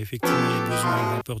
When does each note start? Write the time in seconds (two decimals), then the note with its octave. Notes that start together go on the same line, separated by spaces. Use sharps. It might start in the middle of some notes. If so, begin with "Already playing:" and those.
0.23 F3 B3 C#4 G4 A4
0.70 B4 D#5 G5
0.83 A2 F3 C6
0.95 B2 G#3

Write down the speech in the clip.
effectivement les besoins en vapeur